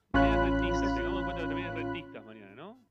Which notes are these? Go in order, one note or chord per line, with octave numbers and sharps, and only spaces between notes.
A1 C#4 F4 B5 F#6